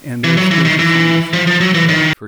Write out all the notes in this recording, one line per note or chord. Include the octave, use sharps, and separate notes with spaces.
E3
F#3
E3
D#3
E3
F3
F3
F#3
E3
D#3